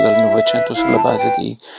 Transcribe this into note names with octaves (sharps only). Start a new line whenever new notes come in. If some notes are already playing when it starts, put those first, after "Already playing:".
Already playing: E5
E4
B4
E4 F5
A5
B4
G5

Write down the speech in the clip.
del Novecento sulla base di